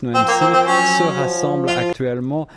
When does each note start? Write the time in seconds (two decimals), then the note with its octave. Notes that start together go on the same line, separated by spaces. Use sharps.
0.15 F3 C4
0.28 A#3
0.41 C4
0.54 C4
0.66 F#3 C#4
1.17 F3
1.68 F4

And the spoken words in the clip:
Noemsi Se rassemblent actuellement